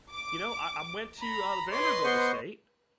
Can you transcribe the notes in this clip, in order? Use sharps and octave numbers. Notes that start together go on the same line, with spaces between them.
D6
A#5 B5
B4 C#5 D#5 C6 D6
B3 C5 C#6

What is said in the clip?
You know, I, I went to uh, the Vanderbilt estate